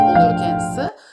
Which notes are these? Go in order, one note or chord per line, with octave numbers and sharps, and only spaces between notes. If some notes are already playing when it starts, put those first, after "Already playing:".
Already playing: A3 D4 F5 G5
F3 F5